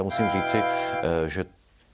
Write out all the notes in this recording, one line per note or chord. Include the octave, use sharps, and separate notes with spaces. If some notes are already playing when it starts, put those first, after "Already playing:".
B2 E4 F5 G5 G6